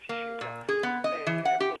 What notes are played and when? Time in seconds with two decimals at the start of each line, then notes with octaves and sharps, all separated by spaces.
0.09 A#3
0.41 A#2
0.68 G#4
0.83 B3
1.04 D#5
1.27 E3
1.45 F#5
1.60 G4